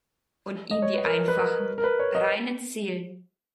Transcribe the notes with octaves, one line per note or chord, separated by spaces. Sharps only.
D#5
C#5
B4
A#4
B4
A#4
A#4
B4
C#5
D#5